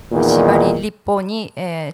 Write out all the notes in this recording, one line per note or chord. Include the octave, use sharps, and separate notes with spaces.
E2 A#2 D#3